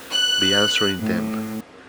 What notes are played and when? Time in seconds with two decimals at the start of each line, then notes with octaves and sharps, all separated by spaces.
0.11 F#6
0.98 A2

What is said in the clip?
be answering them.